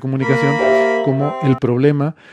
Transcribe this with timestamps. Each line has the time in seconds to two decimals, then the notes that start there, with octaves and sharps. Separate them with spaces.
0.21 A#3 A#4 B5
0.59 G4 C5 E5
1.20 C4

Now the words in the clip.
comunicación como el problema